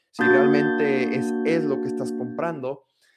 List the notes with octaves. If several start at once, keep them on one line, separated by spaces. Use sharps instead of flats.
A#3 D4 F#4 G6 A6